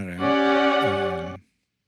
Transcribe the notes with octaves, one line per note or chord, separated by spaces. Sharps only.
C#4 G4 D5 F#5